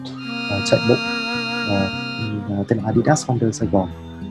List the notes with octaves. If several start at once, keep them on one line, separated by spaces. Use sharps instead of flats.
A#3 D#6 F6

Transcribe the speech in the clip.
uh, chạy bộ uh, tên là Adidas Founder Sài Gòn.